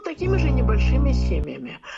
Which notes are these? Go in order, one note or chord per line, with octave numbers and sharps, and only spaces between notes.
B1